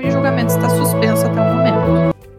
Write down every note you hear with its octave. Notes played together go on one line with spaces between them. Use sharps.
A2 E3 C#5
B4
C#5
E5
A4
B4
E2 E3 C#5